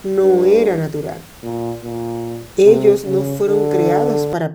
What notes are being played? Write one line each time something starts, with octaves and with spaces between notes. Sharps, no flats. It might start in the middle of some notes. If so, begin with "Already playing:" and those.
G2
A#2
A#2
C3
C#3
D3